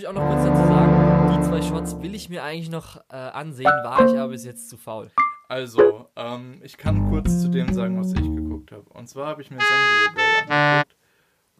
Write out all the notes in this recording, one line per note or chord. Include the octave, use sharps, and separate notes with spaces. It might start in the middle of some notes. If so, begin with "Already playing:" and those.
D2 D3 D#3 F3 B3
D5 F#5 E6 F#6
A#3 C5 C6 C#6
D6 C7
F4 G#4 B4 C#5
G1
F3
F#3
D#2
G#4
A4
D3